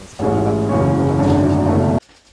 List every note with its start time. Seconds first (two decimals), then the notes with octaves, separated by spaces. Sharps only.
0.19 A1 G#2 G#3 C#4 E4
0.69 F#1 F#2 E3 G#3 C#4
1.18 G#1 F#2 D3 A3
1.67 F#1 E2 B2 A3 C#4